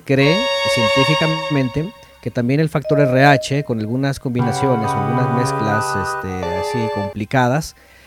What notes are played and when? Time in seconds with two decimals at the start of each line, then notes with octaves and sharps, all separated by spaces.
0.21 C#5 A#5
2.85 D#5
4.39 C#3 G4 B4 F#5 B5
4.83 G4 B4 D#5
5.70 A5 D#6 F#6
6.25 F#5
6.43 G#4 D5 A5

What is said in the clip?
cree científicamente que también el factor RH, con algunas combinaciones o algunas mezclas este, así complicadas,